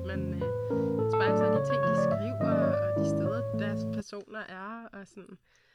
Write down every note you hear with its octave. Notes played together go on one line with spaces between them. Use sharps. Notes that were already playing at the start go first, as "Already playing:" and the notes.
Already playing: F2 C5
C#3 E3 G#3 C#4
A2 B4
E3 A3 C#4 A#4
A2 A4
A4
F#3 A3 D4 D5
D5
C#3 C#5
C#5
F3 A3 C#5
D5
G#2 E5
D#3 F#3 A#3 C#4 D#5
D5
C#5
G#2
D5
D#3 G#3 C#4 E4
A2 C#5
E3 A3